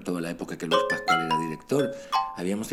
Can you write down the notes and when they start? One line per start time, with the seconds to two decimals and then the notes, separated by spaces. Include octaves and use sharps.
0.71 G#4 C5 C#5 C6 D6
0.90 A6
1.08 F#5 E6 F6 C7 F#7
1.31 B5
1.79 C#5
2.13 G5 A5 C6 D6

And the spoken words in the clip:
toda la época que Luis Pascual era director. Habíamos